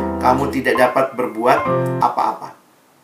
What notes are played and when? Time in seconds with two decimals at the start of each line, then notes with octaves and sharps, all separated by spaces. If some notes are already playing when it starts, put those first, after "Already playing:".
Already playing: E2 E3 G3 C4 A#5
0.75 C6
1.57 C6
1.65 C3 F3 C4 D6